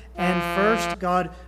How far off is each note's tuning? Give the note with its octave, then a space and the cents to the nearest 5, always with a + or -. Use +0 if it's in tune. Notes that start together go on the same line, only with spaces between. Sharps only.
F3 -25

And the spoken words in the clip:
and first, God